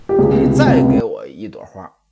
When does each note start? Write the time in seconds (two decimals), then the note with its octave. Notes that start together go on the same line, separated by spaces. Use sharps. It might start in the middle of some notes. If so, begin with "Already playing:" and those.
0.09 G4
0.19 C#2 G#4
0.43 C3
0.67 C#2